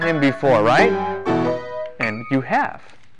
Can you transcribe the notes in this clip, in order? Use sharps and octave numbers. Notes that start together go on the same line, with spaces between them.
E5 C#6 F#6 G#6 A6
D#3
F#2 G3 G5 G#5 G6
A1 B2 E4 F#4 A4 C#6
B4 D#5
D#6 C#7 D7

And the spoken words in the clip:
him before, right? And you have.